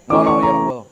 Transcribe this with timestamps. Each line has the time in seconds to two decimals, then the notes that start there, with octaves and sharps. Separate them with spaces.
0.10 E3 A3 C#4 D6
0.27 C#6
0.43 A#5